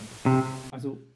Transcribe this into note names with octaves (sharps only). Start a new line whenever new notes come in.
C3